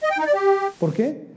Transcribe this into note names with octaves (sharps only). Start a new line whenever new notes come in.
D#5
G5
D#4
D5
G4